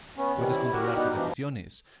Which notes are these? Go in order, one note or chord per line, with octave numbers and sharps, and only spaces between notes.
B3 C#4
C3 D#3 G3
G3 E4
F#4 G4 A#4 F#5
B2 G3 B3 D#4 G4
E3 F3 D4